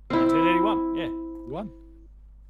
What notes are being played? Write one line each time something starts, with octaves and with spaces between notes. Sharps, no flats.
C4 E4